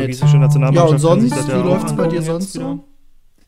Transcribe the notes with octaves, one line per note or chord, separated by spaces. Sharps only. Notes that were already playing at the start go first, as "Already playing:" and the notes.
D3
A#6
D4
A3
B4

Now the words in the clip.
Portugiesische Ja, Nationalmannschaft und sonst, wie ja auch läuft's bei dir sonst so?